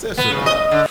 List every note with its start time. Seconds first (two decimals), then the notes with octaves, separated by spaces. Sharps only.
0.17 B3
0.30 C#3
0.46 D#5
0.71 D3